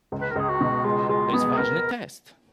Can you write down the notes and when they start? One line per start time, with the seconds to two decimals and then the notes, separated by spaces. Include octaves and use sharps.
0.12 C#2
0.21 B4
0.31 A#4
0.36 C#2 G#4
0.49 F#4
0.61 B2
0.85 G#3 F4
1.09 G#3 F4
1.33 B3 G#4
1.52 G#4
1.58 B3 A#4